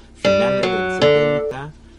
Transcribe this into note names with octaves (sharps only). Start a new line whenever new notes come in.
G3
F#3
D3